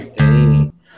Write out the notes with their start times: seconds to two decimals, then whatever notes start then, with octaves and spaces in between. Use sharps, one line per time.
0.20 D2